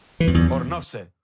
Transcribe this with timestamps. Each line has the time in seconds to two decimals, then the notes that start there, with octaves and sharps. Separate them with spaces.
0.20 E3
0.27 F2
0.34 E2